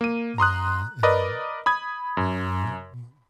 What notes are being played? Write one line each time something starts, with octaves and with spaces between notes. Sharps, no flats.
A#3 D#7
A#5 C6 D#6 F#6
A#4 B4 D5 D#5
B5 D#6 G#6
F#2